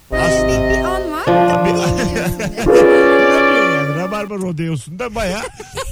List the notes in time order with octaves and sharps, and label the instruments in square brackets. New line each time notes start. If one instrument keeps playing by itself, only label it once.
[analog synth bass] G#1 [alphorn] C3 [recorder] D#5
[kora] F3 D4
[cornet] C#4 [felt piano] F4 G#4 B4 [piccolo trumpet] D5